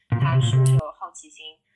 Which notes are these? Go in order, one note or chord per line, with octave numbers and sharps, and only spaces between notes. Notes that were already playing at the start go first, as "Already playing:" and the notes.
A#2
C#3
C3
A#2
C3